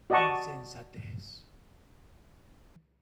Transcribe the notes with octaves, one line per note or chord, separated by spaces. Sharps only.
F#4 D5 D#5 F#5 A5 C#6